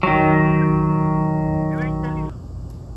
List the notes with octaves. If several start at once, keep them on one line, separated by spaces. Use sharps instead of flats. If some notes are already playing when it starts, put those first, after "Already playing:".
D#3 F#3